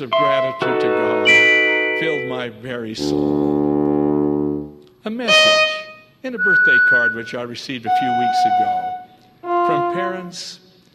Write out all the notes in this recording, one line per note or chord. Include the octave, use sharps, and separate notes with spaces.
E5 C6
D#4 F#4 A4 B4
B6 D7 F#7
D2
D#5
F#6
F#5
F4